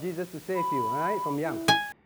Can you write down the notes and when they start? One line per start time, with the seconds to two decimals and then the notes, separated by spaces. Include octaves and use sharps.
0.56 B5
1.44 E4
1.68 G#5